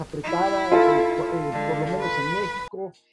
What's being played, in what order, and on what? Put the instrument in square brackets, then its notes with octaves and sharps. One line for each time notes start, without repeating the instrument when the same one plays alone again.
[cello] E4
[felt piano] F4 A4
[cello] D3 G#3
B4